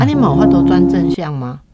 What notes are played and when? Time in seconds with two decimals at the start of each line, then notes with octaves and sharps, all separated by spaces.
0.13 C#2
0.32 C#3 F3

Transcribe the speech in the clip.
啊，你冇法度转正向吗？